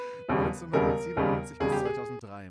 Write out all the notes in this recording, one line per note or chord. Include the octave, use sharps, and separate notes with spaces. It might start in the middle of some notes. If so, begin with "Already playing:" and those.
Already playing: B4
E1 D#2 C#3 G3
E1 D#2 C#3 G3 A#4
E1 D#2 C#3 G3
E1 D#2 C#3 G3 G#4
G4
G#4